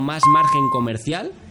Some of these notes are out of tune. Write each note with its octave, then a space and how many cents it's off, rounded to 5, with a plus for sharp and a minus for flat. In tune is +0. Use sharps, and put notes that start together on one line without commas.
C6 +25